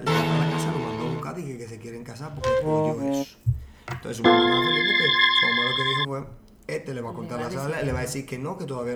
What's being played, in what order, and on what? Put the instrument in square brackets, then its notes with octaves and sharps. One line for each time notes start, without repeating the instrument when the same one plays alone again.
[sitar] D#2 A4
[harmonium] C5
D#3
C#3
[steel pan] B3 F4 A4 [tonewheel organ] C6 G#6 A6